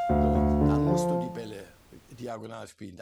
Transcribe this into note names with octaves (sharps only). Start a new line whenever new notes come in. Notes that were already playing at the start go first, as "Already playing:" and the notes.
Already playing: F5
D2
D2
D3
F3